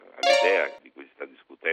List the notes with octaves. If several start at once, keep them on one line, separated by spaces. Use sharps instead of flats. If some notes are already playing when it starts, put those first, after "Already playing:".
C#5 D5 F5 A#5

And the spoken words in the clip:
all'idea di cui si sta discutendo